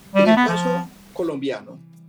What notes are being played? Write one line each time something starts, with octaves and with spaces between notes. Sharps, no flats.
G3
A3
B3
F3